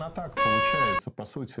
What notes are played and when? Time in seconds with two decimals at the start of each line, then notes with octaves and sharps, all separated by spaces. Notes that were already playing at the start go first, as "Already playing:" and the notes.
0.38 C#5